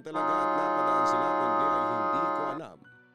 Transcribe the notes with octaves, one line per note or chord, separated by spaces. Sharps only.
F#3 D#4 F4 G#4